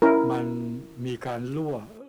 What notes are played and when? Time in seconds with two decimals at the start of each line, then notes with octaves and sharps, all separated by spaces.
0.02 C#4 E4 A#4